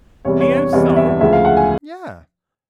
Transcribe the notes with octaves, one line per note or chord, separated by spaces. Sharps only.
E2 C3 E3 G3 C#5
C#5
C#5
E2 C3 E3 G3 D#5
E5
D2 C#3 F3 G#3 E5
F5
F#5
G#5